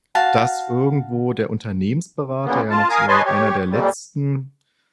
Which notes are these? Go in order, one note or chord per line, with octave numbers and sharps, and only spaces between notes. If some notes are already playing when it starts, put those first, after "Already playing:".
F#4 F5 A5
F#2 A#2 C#3 A#3 B3
F4 A5
A#4 F5 G#5 D#6
B4 C#5 D#5 G#5 A5 C6
G4 C#5
F2 A#2 G3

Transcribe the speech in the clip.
dass irgendwo der Unternehmensberater ja noch so einer der letzten